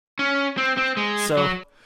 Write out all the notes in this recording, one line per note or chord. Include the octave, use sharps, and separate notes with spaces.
C#4
C4
C4
G#3
F#3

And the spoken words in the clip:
So,